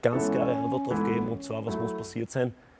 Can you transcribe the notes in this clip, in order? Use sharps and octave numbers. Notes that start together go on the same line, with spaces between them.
G#2 E3 B3 C#4 E4 A4
G#2 E3 A3 B3 E4 A4
C#4
F#3 A3 E4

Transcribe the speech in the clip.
ganz klare Antwort drauf geben und zwar, was muss passiert sein?